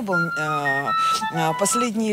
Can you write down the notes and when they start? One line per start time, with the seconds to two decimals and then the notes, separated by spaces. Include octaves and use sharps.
0.12 F6
0.30 F6
0.47 D#6
0.65 A#6
0.86 E6
1.21 A5
1.34 F#5
1.49 B5
1.71 E6